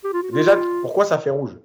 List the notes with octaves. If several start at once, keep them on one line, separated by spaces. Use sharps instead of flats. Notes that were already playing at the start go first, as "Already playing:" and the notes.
G4
F4
F#4
F4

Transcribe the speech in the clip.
Déjà, pourquoi ça fait rouge?